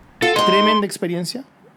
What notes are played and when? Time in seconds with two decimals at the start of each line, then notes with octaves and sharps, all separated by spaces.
0.22 F4 A4
0.36 G#3 D#4 C6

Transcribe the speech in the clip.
tremenda experiencia,